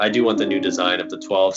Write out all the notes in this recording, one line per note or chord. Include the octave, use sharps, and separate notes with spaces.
D#4
E4
F4
D4
C#4
C4
D#4